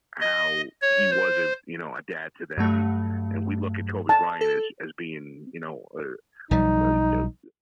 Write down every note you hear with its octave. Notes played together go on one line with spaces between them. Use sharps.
D#5
C#5
C5
G2 F#3 A3
A5
A4
B1 F3 G3 D#4